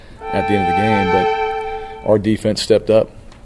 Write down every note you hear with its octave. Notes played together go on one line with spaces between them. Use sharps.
A4 G5